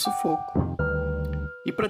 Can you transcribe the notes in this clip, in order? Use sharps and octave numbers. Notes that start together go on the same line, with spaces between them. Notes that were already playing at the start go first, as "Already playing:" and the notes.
F#5 G5 D6
F2 C3 D#3
D2 D#3 G3 B4 F6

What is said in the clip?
sufoco. E para